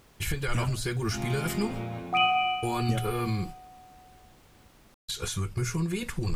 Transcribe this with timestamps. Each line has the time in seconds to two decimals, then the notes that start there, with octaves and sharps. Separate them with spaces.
1.11 C3 G#3 F4
1.64 F2 A#2
2.13 F#5 D#6 D7 D#7 F#7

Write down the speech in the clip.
Ich finde, er hat Ja. auch eine sehr gute Spieleröffnung. Und Ja. ähm, es, es wird mir schon wehtun.